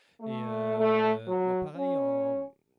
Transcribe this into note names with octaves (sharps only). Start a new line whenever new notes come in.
A3
A3
F#3
C#4